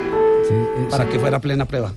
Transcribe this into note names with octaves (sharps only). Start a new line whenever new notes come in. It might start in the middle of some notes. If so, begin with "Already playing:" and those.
Already playing: A2 E3 B3 E4 G4
A4
B2 F#3 A3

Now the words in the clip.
Sí, eh, para sí. que fuera plena prueba.